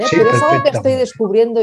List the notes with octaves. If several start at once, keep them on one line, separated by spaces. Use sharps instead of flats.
D#5
D#4
C#5